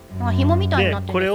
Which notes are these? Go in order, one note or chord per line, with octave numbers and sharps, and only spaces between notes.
F#2